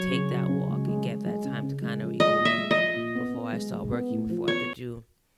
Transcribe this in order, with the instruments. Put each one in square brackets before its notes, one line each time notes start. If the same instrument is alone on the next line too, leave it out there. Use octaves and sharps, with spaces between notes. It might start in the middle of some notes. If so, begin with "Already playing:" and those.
Already playing: [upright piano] F#3 [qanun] C#5
[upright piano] C#3
F#3
C#3
G#3
G#3
G#3
G#3
C#3
C#3
G#3
F3
[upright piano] G#3 [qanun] D#5
[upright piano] A#2
[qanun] E5
[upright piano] G#3
[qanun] D#5
[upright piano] F3
A#2
B3
B3
G#3
G#3
B3
A2
F3
[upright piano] B3 [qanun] C#5